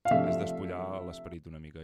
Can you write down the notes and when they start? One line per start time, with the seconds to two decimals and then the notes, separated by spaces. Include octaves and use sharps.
0.05 F5
0.11 C3 F3 A3 D4 E5